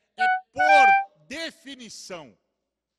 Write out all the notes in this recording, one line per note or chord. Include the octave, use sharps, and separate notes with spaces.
F#5
F#5
G5